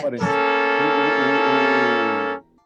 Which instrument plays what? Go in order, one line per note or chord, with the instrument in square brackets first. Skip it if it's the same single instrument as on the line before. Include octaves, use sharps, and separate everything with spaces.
[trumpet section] A#3 C#4 A4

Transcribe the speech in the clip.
um parênteses. Que o, o, o,